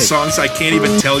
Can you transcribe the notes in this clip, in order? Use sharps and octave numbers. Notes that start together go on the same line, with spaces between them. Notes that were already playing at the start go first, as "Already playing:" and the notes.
D#5
G#2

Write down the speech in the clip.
songs I can't even tell